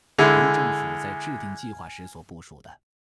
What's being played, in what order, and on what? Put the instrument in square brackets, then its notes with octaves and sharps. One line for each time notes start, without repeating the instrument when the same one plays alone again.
[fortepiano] D3 G#3 E4 [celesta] G#5 F6 G#6